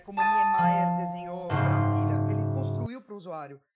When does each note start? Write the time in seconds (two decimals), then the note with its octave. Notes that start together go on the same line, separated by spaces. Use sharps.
0.17 A5 D#6 A6 D#7
0.58 F3
1.49 F#1 G#2 C#3 C6